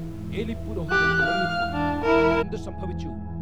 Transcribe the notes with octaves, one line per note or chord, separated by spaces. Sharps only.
G4 F#6
F5 F6
D4
E4 A#4